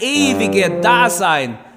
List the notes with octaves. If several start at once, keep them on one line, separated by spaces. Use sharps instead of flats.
G2
F3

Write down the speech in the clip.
ewige Dasein